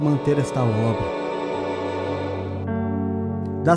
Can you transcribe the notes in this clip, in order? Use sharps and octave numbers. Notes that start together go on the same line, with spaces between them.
D#3 F#3 G#3 A3 B3 D4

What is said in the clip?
manter esta obra. Dá